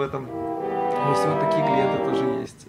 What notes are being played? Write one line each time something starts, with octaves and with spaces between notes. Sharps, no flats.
B2 A#3 E4 G4
C#3 E3 G3 B3 G4
C#3 G3 B3
G2 G3 A#3 E4
D#3 G3 A#3
G3 C#4 E4 G4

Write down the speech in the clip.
этом. То есть вот такие клиенты тоже есть.